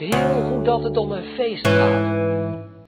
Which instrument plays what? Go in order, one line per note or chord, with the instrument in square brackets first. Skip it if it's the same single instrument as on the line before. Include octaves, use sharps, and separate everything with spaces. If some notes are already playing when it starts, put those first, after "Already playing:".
[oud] D2 [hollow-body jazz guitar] C#5
[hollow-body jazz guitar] G#2 [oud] E3 C#4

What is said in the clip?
heel goed dat het om een feest gaat.